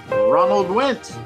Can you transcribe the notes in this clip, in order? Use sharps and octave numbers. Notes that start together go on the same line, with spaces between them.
C5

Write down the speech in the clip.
Ronald Went.